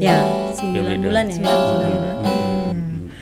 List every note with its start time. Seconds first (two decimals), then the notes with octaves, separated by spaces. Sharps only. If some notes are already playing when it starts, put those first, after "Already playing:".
0.06 G3 A3 B3 C#4 F#4
0.58 C4
1.44 C#4 D4 E4 F4 G4 C#5
2.24 C2 F#3 C4 B4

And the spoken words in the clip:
ya sembilan beda. bulan ya Sembilan bulan. Hmm.